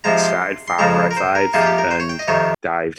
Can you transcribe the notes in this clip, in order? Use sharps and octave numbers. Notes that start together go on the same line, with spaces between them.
C3 F3 G#3 A#5
C6
C6
F2 C#3 F3 G#3 A#5
A#4
C5
A#4
C3 F3 A#3 D#4 G#4
F4
G4
A#4
C5
C#5
G5
D#5
F2 C3 D#3 C#5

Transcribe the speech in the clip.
started Far Cry 5 and dived